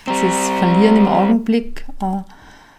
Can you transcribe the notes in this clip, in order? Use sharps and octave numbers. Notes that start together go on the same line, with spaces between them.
G3 C4 A#5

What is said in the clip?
Das ist Verlieren im Augenblick, äh,